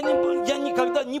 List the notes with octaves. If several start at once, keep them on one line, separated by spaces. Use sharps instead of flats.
F4 F#4 C5 G#5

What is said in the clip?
не, я никогда, не